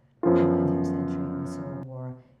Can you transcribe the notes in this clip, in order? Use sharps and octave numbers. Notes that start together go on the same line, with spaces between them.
F#2 F3 B3 F4